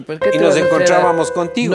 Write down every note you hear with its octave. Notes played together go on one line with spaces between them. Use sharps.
C5
C5
B4